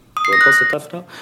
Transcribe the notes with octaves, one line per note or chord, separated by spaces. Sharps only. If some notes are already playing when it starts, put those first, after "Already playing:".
D#6
C7
A#6
F#6